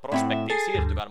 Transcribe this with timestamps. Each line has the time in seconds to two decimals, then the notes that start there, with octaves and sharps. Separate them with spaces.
0.12 A2 C4 E4 F#5 B5
0.30 E5
0.50 G#4 A4 A6 C7
0.75 D2 G2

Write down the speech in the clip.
prospektin siirtyvän